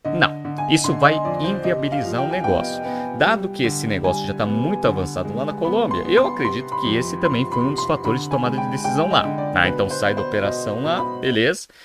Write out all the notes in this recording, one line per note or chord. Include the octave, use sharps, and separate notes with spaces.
D3 D#5
D3
G#5
D3 C6
D#5
F2 D5
C5
C3 D#5
F5
F3
G5
G#5
B3 G5
B3
G3
D3
G3 G#5
B3
D3
G#3
B3 B5
C6
B3
C6
C3 C6
B5
F2
F2 C6
B5
C3
C6
D3 B5
G#5
G#3
G5
G#3 G5
D#5
D3
D5
B2 B4
C5
B3
C5
B2 D#5
B2
B5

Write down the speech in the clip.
Não. Isso vai inviabilizar o negócio. Dado que esse negócio já está muito avançado lá na Colômbia, eu acredito que esse também foi um dos fatores de tomada de decisão lá. Ah, então sai da operação lá, beleza,